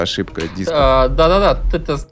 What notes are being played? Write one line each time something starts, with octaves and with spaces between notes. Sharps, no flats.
E1